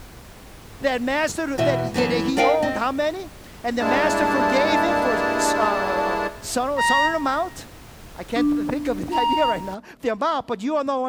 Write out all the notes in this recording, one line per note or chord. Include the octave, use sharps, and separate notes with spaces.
E2 B2 E5 G#5
F#2 E3 B3 A5
D4 A#4 D5 F5 G5 G#5
C4 D#5
G2 G#3 A#3 D4 E4 A5
A#5
D4
A#5